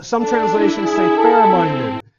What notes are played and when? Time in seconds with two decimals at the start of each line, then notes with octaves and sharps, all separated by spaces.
0.18 D4 A4
0.51 E4
0.84 E4 G#4
1.17 A4
1.50 C4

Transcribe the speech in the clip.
some translations say fair-minded.